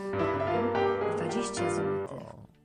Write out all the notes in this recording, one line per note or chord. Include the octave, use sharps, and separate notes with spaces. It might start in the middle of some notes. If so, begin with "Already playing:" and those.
Already playing: G3
G2
E4 E5
G2
E5
F4 F5
A#3
G2 G4 G5
A#3
G#3 G#4
A#3 F4
G4
G3
G2 F4
G3